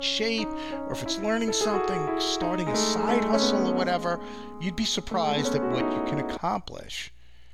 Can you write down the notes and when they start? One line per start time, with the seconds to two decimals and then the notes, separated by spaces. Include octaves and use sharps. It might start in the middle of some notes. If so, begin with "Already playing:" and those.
Already playing: C#4
0.38 D#4
0.72 C#4
1.06 E4
1.48 A4
1.61 G#4
1.73 F#4
2.07 E4
2.41 D#4
2.67 G#3
2.74 A3
2.98 G#3
3.09 A3
3.33 C#4
3.42 B3
3.60 B3
3.68 A3
3.77 G#3
5.11 A3
5.22 G#3
5.30 A3
5.37 B3
5.45 C#4
5.62 F#4
5.71 E4
5.80 D#4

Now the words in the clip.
shape or if it's learning something, starting a side hustle or whatever. You'd be surprised at what you can accomplish